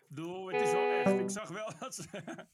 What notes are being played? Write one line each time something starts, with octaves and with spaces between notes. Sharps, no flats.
B3 G#4
B2 G3